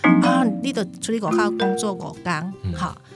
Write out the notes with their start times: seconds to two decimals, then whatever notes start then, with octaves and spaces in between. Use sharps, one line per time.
0.04 F3 F#3 A#3 C4 D4 D#4
0.23 D5 F5
1.28 A3 F4
1.60 A#4 F#5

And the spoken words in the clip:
啊，你的处理狗靠工作狗干好，